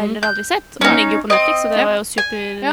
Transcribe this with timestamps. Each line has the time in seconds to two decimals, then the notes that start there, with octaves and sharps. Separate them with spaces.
0.23 G6
0.81 C#4 D#4
1.30 C4 D#5
2.18 G#5